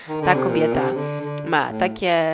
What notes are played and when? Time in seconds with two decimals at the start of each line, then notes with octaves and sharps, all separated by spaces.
0.08 D#3
0.22 D3
0.36 C3
0.49 A#2
0.73 C3
0.90 C3
0.97 D3
1.21 D3
1.68 A2